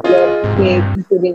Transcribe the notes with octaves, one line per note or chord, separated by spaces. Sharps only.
F4 G#4 D#5
G#2 C3
G2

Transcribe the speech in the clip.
with- including